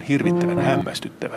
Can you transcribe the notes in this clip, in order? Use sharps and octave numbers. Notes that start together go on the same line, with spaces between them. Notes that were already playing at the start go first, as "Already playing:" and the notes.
F3
C#3